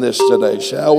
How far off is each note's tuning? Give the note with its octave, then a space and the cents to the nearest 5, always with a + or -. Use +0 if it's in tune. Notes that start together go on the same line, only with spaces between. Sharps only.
G4 +0 A#5 +0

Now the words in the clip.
this today, shall